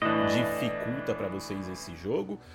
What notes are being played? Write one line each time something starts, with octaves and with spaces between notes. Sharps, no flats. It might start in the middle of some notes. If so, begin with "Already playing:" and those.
A2 E3 D4 D#5